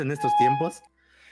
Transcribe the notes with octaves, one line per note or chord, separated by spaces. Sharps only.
G#5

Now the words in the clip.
en estos tiempos.